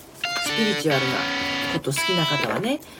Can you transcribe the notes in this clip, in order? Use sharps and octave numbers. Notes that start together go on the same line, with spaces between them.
F5
D4 A4
B3 C#4
E4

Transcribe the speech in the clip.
うスピリチュアルなこと好きな方はね